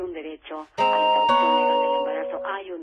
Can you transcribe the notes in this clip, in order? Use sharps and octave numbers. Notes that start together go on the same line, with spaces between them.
G#3 C4 A#5
B3 C#5 F#5